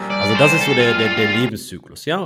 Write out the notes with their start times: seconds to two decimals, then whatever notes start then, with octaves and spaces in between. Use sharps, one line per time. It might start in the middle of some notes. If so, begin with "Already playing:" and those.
Already playing: A#1 G3 A#3
0.10 D5
0.29 D5
0.35 C5
0.61 A4
0.79 F4
0.99 F4
1.17 F4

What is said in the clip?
Also das ist so der, der, der Lebenszyklus, ja.